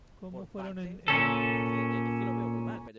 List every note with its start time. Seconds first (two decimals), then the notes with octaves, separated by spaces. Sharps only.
1.08 A#2 C#4 A4